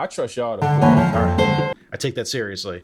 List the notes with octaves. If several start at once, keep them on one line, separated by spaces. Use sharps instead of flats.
D3
D2 D3 E3 A#3 C#5 G#5
F3
F2
D3 C5